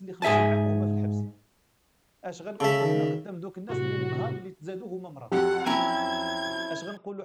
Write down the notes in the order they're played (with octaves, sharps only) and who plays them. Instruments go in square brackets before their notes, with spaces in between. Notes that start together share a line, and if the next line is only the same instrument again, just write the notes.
[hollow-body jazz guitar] G#2 G#4 E5 G#5 A5
[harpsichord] C#3 E5 [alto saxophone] A4
[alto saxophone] D#3
[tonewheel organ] A2 C3 [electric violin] F#4
[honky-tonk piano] F2 F#3 [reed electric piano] G4 [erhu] F#5
[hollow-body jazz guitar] C4 C#4 E4 [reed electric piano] G5 A#5 [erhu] G#6